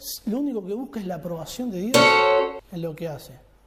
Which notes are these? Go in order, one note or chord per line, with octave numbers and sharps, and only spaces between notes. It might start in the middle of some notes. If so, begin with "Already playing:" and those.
C#4 F#4 A4 C5 C#5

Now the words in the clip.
lo único que busca es la aprobación de Dios en lo que hace,